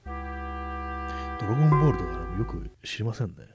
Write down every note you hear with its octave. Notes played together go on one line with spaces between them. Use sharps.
C#2 B3 E4 G4
G#1 F#4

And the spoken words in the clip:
ドラゴンボールとかもよく知りませんね、